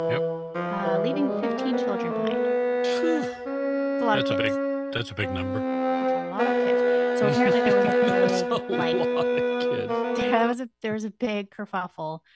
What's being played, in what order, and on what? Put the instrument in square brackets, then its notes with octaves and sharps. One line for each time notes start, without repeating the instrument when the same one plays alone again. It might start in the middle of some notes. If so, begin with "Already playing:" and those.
Already playing: [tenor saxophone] E3
F3
E3
G3
G#3
A#3
C4
B3
A#3
A3
B3
C#4
C4
B3
B3
A#3
B3
B3
A#3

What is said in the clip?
Yep. Uh, leaving 15 children behind. Phew. It's a lot That's a of kids. big. That's a big number. That's a lot of kids. So apparently there was a That's big a like lot of kids. there was a there was a big kerfuffle